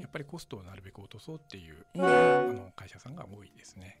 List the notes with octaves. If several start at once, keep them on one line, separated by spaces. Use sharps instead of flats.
B3 C#4 F#4